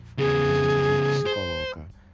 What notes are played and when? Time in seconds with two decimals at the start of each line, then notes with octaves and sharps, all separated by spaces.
0.19 C#3 B3 G#4
1.26 C5